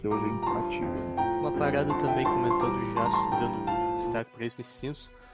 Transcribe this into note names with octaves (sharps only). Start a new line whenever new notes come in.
A#2 G3 A#5 D6
A#5
G2 F3 A5 C6
F2 C3 F3
A2 F3 G5 A#5
F2 D3 G3
F2 D3 F3 A5 C6
E5 G5
G2 F3 A5 C6
C6
E2 E3 G3 A#5 D6
A2 E3 G3 A5 C6
A#5
A5 C6
G2 E3 G3 G5 A#5
A2 F3 F5 A5
A#2